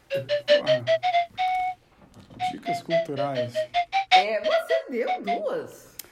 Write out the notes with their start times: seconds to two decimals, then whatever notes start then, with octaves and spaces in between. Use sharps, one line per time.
0.11 C#5
0.29 D5
0.48 D5
0.67 D#5
0.87 E5
1.03 F#5
1.13 F5
1.38 F#5
2.40 F#5
2.66 F5
2.91 E5
3.17 D5
3.35 D#5
3.55 D#5
3.74 F5
3.93 G5
4.12 F#5
4.44 D#5
4.50 E5
4.70 E5
5.08 F#5
5.27 F5